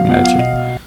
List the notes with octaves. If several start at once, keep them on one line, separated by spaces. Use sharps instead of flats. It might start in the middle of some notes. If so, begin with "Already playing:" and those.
Already playing: F#3 F#4 F5
B3 F4 F#5
F5
B2 D#5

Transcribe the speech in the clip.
mira chido.